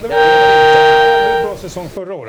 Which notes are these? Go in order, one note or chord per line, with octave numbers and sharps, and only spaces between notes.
A#4 G5